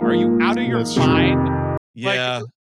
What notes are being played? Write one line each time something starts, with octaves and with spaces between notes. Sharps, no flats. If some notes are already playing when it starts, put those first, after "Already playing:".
Already playing: G#2 F3 A#3
F2 C3 D#3